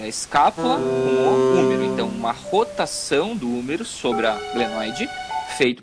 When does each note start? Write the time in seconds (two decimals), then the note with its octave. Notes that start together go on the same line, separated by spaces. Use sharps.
0.58 E3
0.76 C3 B3
1.58 G3
2.44 D5
4.12 G#4 F#5 G5 E6
4.56 D5 G5 C#6
5.29 F#5 A5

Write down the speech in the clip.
a escápula com o húmero? Então, uma rotação do húmero sobre a glenoide, feito